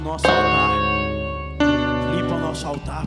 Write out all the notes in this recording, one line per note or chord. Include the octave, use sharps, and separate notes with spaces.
G#2 F#4 C5 C#5
B2 D4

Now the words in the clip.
nosso altar. Limpa o nosso altar,